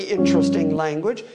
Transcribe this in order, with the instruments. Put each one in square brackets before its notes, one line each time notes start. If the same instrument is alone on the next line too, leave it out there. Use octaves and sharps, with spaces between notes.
[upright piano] G2 F3 C#4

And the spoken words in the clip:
interesting language.